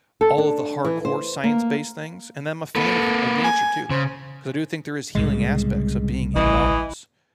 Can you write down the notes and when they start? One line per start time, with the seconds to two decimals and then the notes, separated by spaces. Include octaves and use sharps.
0.21 A4
0.38 D4
0.85 E3
1.05 C5
1.44 A#3
2.76 A#3 A4 B4
3.44 G#5
3.90 C#3 C5
5.15 C2 A2 C#3 G#3
6.36 A1 E3 D#5